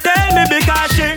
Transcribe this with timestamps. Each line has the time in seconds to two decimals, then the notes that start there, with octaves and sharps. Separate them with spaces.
0.04 G6
0.28 F#5
0.49 E7
0.69 E6
0.89 A#6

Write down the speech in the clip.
Tell me because she.